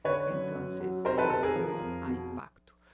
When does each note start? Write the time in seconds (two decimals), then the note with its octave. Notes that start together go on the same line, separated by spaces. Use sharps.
0.04 D3 B4 C#5
0.31 F#2
0.55 F#2
0.80 F#3
1.05 C3 A#4 C5
1.18 A4 B4
1.30 C3 A4
1.43 G#4 A#4
1.56 F3
1.80 F2
2.06 B2